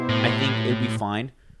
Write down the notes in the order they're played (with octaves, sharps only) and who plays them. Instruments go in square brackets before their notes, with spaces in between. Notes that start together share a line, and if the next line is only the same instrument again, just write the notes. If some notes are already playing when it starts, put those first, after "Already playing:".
Already playing: [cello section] B2 B3 E4 G4 C5
[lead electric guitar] A2